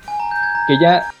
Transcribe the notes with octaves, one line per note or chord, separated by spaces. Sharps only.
G#5
A#5
G6
G#6
A#5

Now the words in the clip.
Que ella